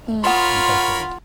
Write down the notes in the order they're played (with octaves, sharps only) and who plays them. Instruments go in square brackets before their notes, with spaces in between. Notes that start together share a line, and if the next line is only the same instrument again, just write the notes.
[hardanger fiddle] F4 [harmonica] A#4 C#5 B5 [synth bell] F#5 C6